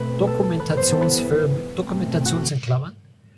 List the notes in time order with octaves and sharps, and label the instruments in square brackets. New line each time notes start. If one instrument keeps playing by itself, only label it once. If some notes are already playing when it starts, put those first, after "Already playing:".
Already playing: [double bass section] B2 A3 C4 [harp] B4
[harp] A4
A4
B4
[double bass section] E3 G3 B3 [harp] C5
[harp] A4
B4
[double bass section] B2 A3 C4
[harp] F#4